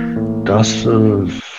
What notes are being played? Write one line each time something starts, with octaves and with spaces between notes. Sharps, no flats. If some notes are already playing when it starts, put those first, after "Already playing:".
Already playing: E3 A#3
A2
A2
C4